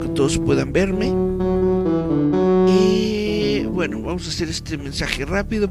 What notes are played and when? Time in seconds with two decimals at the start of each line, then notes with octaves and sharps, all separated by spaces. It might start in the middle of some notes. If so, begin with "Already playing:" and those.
Already playing: E3
0.92 F#3
1.39 F#3
1.62 F#3
1.85 E3
2.10 D3
2.32 F#3
3.26 E3
3.41 C#3
3.57 A2
3.72 G2
3.88 A2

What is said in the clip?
que todos puedan verme. Eh, bueno, vamos a hacer este mensaje rápido